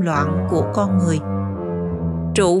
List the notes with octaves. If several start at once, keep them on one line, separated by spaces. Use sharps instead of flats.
F#2
G#2
G2
G2
F2
E2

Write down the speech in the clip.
loạn của con người trụ